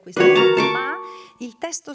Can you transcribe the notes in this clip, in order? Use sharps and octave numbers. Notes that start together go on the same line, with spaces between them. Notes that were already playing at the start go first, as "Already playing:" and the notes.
D4 F#4 B4 C#5 F#5
F#4 A#4 A5 A#5
A5 C#6 D6